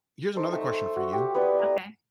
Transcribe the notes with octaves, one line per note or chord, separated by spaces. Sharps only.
D#4 A4 C5
A3 E5 A5
F#4
G4
B3 E4 B4 D5
A#5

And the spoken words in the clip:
here's another question for you. Okay.